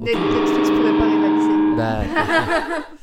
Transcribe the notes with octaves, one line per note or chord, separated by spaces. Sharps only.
D#4 G4 G#4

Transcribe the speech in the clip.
Okay. Netflix pourrait pas rivaliser. Bah,